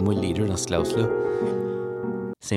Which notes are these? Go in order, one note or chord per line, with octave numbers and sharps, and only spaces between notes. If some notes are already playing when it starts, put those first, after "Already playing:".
Already playing: B2 C4 E4 G4 A4
B2 G#3 C4 E4
B2 G#3 C4 E4 F#4 G#4
G#4 A#4
G#4 A#4
F#4 G#4
B2 G3 A#3
B2 G3 A#3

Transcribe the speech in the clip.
moi le leader dans cette classe-là. C'est